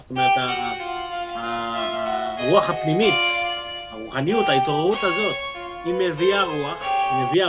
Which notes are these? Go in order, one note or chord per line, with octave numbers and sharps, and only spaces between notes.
G4 G5
F#4 F#5
F4
F4 F5
F4
F4 E5
F#4
G#4 D#5
F#4
F4 D5
G4
C#5
F4
B4
A4 C5
G#4
G4 C#5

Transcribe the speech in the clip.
זאת אומרת, הרוח הפנימית, הרוחניות, ההתעוררות הזאת, היא מביאה רוח, היא מביאה